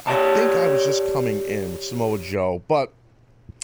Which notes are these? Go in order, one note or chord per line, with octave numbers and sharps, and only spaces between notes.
G4 C#5 D5 A5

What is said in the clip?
I think I was just coming in with Samoa Joe, but